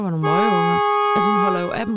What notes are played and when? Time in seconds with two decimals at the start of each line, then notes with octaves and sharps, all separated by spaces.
0.23 G#4 C#6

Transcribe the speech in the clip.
var nogle møgeunger. Altså, hun holder jo af dem.